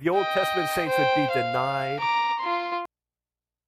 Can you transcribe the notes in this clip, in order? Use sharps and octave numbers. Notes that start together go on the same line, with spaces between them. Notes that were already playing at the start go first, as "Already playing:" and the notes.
D#5 G5
C5 G5
F5
A#5 D6
F4 C6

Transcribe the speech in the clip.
the Old Testament saints would be denied